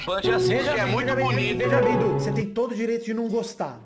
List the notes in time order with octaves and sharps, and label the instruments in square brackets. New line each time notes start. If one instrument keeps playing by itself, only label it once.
[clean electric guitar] B2 [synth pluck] F#4
[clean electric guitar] B2
B2
B2
B2
B2
B2
[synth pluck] C#5
[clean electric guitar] B2 [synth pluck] B4
[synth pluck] A4
[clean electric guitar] C#3 [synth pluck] G#4
[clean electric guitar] C#3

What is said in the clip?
Band e assiste. Veja- é muito veja bem, bonito. Veja bem, Du, você tem todo o direito de não gostar.